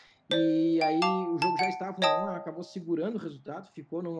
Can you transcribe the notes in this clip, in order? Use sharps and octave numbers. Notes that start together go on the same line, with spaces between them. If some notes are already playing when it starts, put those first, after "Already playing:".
C5 D5
G5
F5 A5 D6 F7
A5
F#5 D7
C#5 D#5 G5 A5 D#6